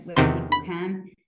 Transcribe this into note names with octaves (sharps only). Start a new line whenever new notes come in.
E2 C3 D#3 C6
B5